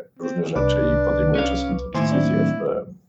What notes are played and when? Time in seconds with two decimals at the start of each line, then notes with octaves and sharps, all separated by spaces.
0.19 C4
0.55 C2 D4 B4 D6
1.35 C#4 F5
1.94 D#2 A2 E4 C5 G#5 C6
2.12 F#3 C4 D4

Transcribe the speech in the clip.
różne rzeczy i podejmuje czasem tę decyzję, że,